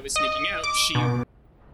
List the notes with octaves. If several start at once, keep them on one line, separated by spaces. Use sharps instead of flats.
D#5
D6
B2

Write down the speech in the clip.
was sneaking out, she